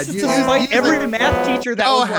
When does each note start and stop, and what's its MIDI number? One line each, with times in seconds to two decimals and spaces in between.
0.25 0.60 52
0.25 0.60 60
0.79 1.05 34
0.79 1.05 56
0.79 1.05 61
1.20 1.60 53
1.20 1.60 54
1.20 1.60 56
1.20 1.60 59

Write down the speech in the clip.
This is you, despite use, use every the... math teacher that go was ahead.